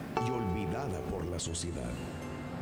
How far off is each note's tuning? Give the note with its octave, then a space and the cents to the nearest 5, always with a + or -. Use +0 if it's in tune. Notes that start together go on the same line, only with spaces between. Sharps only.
F#4 +40 A4 +0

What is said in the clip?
y olvidada por la sociedad.